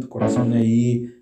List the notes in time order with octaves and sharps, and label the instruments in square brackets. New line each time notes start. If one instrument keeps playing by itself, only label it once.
[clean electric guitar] A2 [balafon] A3 C#4 E4 A4 C#5
[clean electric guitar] B2